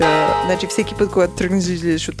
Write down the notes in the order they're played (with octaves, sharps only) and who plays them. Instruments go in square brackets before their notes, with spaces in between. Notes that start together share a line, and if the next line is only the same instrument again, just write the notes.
[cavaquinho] G#4 A#4 C5 E5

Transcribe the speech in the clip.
А, значи всеки път, когато тръгнеш да излизаш от